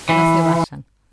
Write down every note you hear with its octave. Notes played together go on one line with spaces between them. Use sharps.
E3